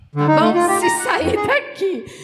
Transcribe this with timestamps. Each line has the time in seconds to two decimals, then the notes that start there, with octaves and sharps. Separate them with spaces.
0.15 D3
0.27 D#4
0.41 A3
0.54 F4
0.68 G4
0.83 A#5
0.99 F#5
1.21 F2
1.36 G#4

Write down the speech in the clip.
Tá bom? Se sair daqui